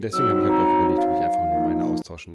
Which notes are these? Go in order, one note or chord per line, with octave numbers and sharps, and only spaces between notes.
F#3 C4 D#4 E6
A#5
F5
F3 A#3 D#4